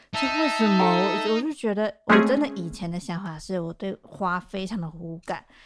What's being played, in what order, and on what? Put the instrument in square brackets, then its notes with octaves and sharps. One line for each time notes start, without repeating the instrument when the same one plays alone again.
[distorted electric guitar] D#4 [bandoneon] E5 A5
[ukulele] A4 G5 A#5
[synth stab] G#3 A3 C4 C#4 G#4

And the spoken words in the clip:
就为什么？我我就觉得我真的以前的想法是我对花非常的无感，